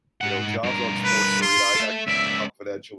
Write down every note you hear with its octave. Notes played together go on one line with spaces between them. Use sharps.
G#2 F#5
G2 A#4
B4
F4 C6
A4 E5
C#2 D5 E5